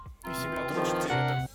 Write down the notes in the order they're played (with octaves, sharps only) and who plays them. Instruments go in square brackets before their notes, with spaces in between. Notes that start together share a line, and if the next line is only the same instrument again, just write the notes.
[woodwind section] E3 C4 F4
[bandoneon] D#3 F3
[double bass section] C3 [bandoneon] D4 A#4 [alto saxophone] F#5